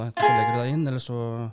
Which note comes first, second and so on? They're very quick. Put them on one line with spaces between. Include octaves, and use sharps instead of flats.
F4 E4 G#4 A#4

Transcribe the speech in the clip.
da, Enten så legger du deg inn, eller så